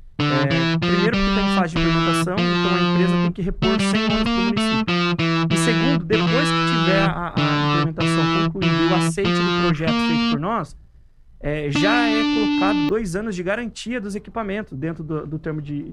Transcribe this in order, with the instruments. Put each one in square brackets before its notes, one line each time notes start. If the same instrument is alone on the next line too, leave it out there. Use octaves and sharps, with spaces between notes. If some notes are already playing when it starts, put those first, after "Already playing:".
[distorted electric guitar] D3
E3
F3
G3
E3
F3
A3
G3
A3
A3
A#3
A3
F3
E3
E3
E3
F3
E3
D3
E3
E3
F3
A#3
D4